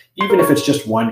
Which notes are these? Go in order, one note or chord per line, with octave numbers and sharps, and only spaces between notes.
C6
A#4
C#5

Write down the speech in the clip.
even if it's just one